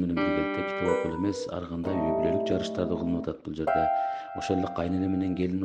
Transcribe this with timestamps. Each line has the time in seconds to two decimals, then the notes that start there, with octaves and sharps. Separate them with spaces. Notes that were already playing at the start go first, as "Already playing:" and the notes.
0.17 G3 D4
0.85 A#4 B4
1.84 A2 G3 D#4 C#6
3.67 E5 F5 G5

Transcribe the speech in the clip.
менен биргеликте китеп окуу эле эмес ар кандай үй бүлөлүк жарыштарды кылынып атат бул жерде. Ошол эле кайнене менен келин